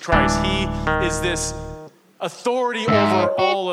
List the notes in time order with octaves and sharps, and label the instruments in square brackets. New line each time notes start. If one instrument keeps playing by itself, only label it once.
[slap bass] D1 G#3 [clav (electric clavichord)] E3 D4
[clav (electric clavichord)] D#3
[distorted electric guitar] D2 G#2 [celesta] E5 E6
[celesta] C#5 D#5
[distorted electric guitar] F#4